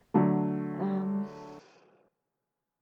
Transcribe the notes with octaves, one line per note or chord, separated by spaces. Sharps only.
D3 F#3 A3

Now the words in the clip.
Um,